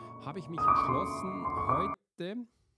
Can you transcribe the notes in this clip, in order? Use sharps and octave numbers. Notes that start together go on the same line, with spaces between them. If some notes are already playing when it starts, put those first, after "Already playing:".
Already playing: A#2 C#6
D#6
D6
C#6
C6
C6
C#6
D6